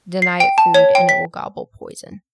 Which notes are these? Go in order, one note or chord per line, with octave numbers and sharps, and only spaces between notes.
C7
G5
A5
C#5
G5
B6